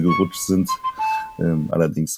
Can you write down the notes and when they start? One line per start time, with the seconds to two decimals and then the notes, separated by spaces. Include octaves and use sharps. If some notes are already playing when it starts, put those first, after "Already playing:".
0.08 C#6
0.69 C6
0.84 C6
0.99 A5